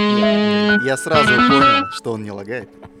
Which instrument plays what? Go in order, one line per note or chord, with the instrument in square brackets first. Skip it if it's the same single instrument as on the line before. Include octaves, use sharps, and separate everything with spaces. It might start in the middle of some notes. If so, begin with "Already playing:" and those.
Already playing: [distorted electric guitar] G#3
[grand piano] E5
F#6
[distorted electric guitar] A3 [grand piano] E6
[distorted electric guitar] G#3 [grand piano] F#6
[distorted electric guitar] B3 [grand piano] E6
[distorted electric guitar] C#4 [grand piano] D#6
[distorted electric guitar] C#4 [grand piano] E6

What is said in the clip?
Нет, нет, Ну. я сразу понял, что он не лагает.